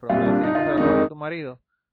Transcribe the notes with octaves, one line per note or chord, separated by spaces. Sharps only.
C2 A#2 G3 F4
D4
D#4
F4
D#4
F2 D#3 G#3 D#4